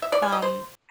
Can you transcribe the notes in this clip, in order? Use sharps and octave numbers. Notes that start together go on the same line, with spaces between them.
E5
D5
G#5
D#5
C5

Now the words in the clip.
um,